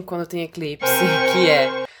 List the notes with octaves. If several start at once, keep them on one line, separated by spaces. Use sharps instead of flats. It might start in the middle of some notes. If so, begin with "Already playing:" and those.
C3 A#4 C5 G5 G#5 C#6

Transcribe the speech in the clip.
quando tem eclipse, que é: